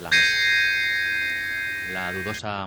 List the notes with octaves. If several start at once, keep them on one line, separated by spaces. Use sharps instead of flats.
G6 G#6 A#6 C7 C#7 D#7